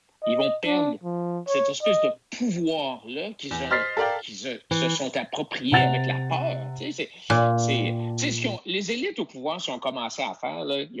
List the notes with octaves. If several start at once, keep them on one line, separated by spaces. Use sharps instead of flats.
D#5
D4
F3
C#5
D#5
E2
C5 D#5 F6 A6 B6 C7
A4 A#4 D5 F5 G5
E3
C3 F#5 A6 F7
A#2